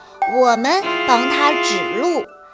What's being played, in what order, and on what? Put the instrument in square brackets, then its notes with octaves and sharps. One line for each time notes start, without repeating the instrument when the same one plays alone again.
[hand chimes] G5
[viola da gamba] E4 F4 G#4